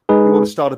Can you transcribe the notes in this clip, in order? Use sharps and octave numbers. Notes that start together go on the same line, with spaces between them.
G#3 D#4 G#4 B4